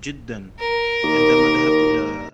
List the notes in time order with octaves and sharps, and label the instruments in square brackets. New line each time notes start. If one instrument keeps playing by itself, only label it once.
[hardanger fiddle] A#4
[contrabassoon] D#2